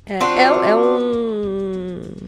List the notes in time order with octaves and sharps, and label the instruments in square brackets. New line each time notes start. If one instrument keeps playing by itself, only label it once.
[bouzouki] C4 D4 F4 F#4